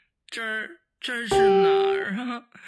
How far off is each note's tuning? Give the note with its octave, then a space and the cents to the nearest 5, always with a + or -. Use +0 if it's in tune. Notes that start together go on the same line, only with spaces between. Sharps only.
G4 -5